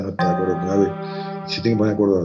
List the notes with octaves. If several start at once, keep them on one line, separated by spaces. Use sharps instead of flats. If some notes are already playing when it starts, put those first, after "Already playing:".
E3 F3 G3 C#5 G5 D#6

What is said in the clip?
no está de acuerdo con Gaby. Se tiene que poner de acuerdo a